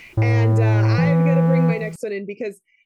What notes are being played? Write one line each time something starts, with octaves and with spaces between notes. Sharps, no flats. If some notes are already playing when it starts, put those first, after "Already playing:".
A2
E3